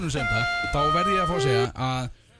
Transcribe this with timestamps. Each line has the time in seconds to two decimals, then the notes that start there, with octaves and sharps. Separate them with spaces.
0.19 F5
0.76 D#5
1.33 G4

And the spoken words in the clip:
en við segjum þetta Þá verði ég að fá að segja að